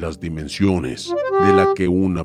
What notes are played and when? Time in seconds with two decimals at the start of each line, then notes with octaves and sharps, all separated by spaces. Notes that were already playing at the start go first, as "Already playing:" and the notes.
1.08 F4
1.15 D5
1.23 C5
1.30 G4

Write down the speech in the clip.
las dimensiones de la que una